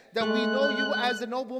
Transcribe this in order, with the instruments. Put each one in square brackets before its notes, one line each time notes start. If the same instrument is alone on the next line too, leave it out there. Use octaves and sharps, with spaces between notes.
[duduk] G#3 [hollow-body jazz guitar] A3 [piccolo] F#6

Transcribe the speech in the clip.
that we know you as a noble